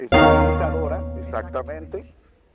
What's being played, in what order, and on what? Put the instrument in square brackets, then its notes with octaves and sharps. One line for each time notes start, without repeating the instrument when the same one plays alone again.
[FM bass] D#2 [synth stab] D#3 F5 [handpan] A#3 B3 C#5